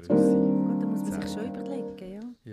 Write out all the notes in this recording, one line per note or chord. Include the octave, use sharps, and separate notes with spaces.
D#3 G3 A#3 C4 D4